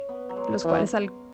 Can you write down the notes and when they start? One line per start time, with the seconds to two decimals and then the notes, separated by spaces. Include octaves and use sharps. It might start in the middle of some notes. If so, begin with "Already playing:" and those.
Already playing: C#4
0.09 B3
0.29 F#3
0.36 G#3
0.64 E3